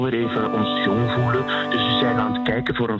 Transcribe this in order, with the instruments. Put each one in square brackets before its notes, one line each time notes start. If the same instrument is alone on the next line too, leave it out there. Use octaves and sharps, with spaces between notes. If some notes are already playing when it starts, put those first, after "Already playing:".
[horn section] G2 D3 D5 [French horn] B3